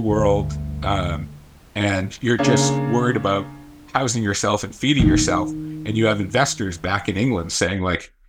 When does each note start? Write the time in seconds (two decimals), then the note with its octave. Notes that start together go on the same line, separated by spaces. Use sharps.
0.07 G1 D2
2.38 C#3 A#3 C#4 D4 G#6
4.99 D#3 D#4